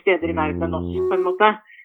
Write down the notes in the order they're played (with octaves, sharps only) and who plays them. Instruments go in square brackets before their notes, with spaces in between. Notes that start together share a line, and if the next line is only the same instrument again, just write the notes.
[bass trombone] F2
[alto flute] F#4